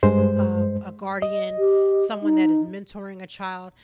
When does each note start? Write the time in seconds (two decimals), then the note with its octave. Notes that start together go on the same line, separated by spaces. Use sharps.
0.03 G2 G#3 C5
1.22 D#5
1.58 G4
2.23 D#4